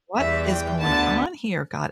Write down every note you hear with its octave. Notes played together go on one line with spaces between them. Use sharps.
E2 E3 G3 E5
G5
D2 D3 B3 A5